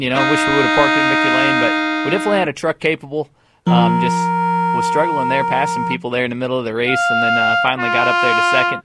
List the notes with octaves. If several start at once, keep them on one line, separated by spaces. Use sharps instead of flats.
D#4 F5
F3 A#4
F5
F4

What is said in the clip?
You know, wish we would have parked in Victory Lane, but we definitely had a truck capable. Um, just was struggling there, passing people there in the middle of the race, and then uh, finally got up there to second